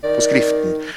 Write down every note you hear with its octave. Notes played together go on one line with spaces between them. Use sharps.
D#3 D5